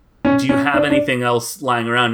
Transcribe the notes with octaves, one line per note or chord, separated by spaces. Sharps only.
C#4
C#4
D4
D4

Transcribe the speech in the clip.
do you have anything else lying around?